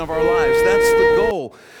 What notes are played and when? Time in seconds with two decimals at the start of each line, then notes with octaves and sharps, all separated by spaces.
0.15 A#4